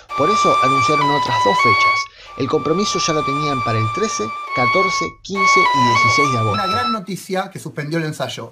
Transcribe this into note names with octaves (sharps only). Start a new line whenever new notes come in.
D6
B5
B5
C#6
D6
C#6
C#6
B5
C#6
D6
E6